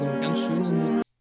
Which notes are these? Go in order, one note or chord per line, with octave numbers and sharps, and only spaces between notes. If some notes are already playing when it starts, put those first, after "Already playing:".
Already playing: G3 A#3 C#4
D#3 G3 A#3 G4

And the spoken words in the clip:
einem ganz schönen